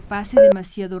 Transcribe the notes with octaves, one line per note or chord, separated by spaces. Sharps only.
C#5